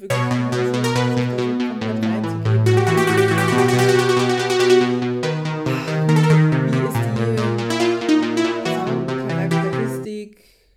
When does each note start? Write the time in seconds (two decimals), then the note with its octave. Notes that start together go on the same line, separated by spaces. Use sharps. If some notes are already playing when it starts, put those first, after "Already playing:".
0.10 B2 C#5
0.31 B2
0.52 B2
0.74 B2
0.84 A#4
0.95 B2 B4
1.17 B2
1.38 B2
1.60 B2
1.81 A2
2.03 A2
2.24 E3
2.45 A2
2.66 A2 F#4
2.77 G4
2.87 E3 F#4
2.97 G4
3.07 A2 F#4
3.17 G4
3.28 E3 F#4
3.38 G4
3.48 B2 F#4
3.58 G4
3.68 B2 F#4
3.79 G4
3.88 F#4
3.95 B2 G4
4.09 F#4
4.17 B2 G4
4.29 F#4
4.38 B2 G4
4.50 F#4
4.59 B2 G4
4.70 F#4
4.81 B2
5.02 B2
5.23 D#3 B4
5.45 D#3
5.66 C3
5.88 D#3
6.09 D#3 A#4
6.16 A4
6.23 A#4
6.30 D#3
6.52 C3
6.72 C3
6.95 A#2
7.16 A#2
7.37 A#2
7.58 A#2
7.70 E4
7.80 A#2 F4
8.01 A#2
8.09 D#4
8.22 A#2
8.37 E4
8.45 A#2
8.65 E3 F#4
8.87 C3
9.08 C3
9.29 E3
9.51 E3 G4
9.73 C3